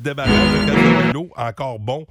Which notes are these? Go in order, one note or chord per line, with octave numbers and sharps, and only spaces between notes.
G#1 E2 G#3 B3 F6
E3 F#3 A#3